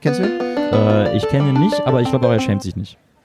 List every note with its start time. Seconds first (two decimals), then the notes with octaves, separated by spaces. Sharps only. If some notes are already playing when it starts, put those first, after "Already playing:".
0.07 B3
0.23 F4
0.40 B3
0.57 D4
0.73 B3
0.90 F4
1.06 D5
1.23 A4
1.40 G3
1.56 D4
1.72 D5
1.89 A4
2.05 C4
2.23 C5
2.38 C4